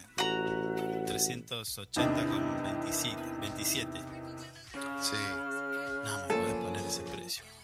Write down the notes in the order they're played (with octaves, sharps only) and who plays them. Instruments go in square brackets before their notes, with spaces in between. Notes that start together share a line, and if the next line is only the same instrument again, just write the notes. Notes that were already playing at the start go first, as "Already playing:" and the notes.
[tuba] A1 [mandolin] F#4 A#5
[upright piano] E2 C3 D#3 D4 D#5
[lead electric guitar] C#3 [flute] F6
[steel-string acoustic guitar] F#2 F3 A#3 [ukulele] A4 [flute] G#5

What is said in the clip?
380 con 27. 27. Sí, No me podés poner ese precio.